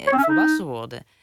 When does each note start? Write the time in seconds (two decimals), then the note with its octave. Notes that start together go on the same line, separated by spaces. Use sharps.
0.07 C#5
0.13 C4
0.18 C#4
0.23 E5
0.29 D#4